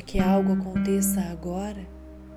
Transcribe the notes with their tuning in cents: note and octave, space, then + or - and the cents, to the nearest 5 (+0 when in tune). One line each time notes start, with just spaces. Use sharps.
G3 -30
G3 +5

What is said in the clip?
que algo aconteça agora?